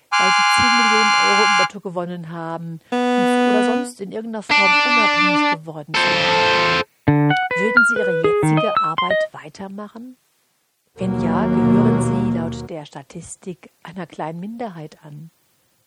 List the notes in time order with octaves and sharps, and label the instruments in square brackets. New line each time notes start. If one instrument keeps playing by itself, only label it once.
[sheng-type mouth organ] G#5 C6 D6 F6 F#6
[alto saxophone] B3
[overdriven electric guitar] D4
A4 C5
[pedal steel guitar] D3
F#5
B4
F6
B4
G#4
D#3
D#5
E6
C6
D#5
[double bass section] D#2 B2 F#3 A#3